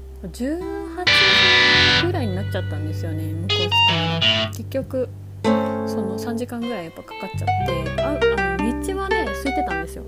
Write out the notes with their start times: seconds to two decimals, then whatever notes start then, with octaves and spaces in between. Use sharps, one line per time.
1.07 B3 D5
3.50 G#4
3.72 A#5
3.88 E3
4.22 A2
5.44 A3 C4 C#4
7.47 F#5
7.68 C5
7.86 C#5
7.98 E5
8.21 A#4
8.37 G4
8.59 D4
9.11 A4
9.26 C#5
9.46 F#5
9.70 G4